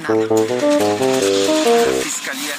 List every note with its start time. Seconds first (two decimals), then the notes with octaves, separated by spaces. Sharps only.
0.08 A2
0.30 A2
0.49 B2
0.62 D4
0.80 G#2
0.99 C3
1.21 G2
1.48 D#4
1.65 A#3
1.85 C2